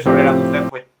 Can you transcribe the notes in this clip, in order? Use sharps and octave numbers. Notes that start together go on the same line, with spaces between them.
A2 F3 C4 G4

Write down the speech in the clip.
sobre la mujer, pues